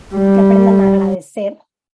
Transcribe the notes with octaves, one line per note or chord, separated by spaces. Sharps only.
G3